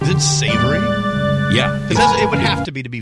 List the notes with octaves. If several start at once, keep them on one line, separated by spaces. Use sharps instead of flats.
D3 G4
E2 A#2 G3 G#3 D5 F#6 A6
C#2 F#2
D1 F2 A2 A#4 B4 G#5
F1 F#2 A2 D3 C#4 F5